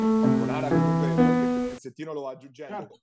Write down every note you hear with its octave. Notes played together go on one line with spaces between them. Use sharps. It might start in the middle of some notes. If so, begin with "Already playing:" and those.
Already playing: A3
C3
E3
B3